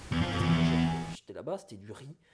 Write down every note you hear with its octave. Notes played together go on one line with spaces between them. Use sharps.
E2
F3
F2
E2